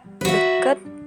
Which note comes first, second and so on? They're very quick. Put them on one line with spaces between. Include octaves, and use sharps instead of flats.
B4 F#4 E5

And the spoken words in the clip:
deket,